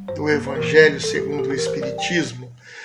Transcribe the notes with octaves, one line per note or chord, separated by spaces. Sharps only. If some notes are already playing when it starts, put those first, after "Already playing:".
Already playing: G3
G2 C5
A#3
C5
E3 A#4
G3
A2 A4
G4
A#3
A4
G4
E3
A#4
C5
G3
D5
G2 G5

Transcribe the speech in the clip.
do Evangelho segundo o Espiritismo